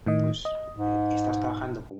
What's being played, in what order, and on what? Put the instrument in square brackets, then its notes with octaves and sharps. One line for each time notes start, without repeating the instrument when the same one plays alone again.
[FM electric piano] A2 D#3 D#5
D#5
[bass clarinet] G#2